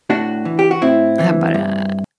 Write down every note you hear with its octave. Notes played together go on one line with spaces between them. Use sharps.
A2 D4 F#4
E3
G4
F#4
A2 C4 E4
E3
G2